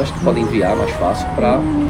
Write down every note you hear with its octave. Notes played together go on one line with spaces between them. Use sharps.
F3
G#4
A#6
A#4
D#5
F#5
A3
D#4
D4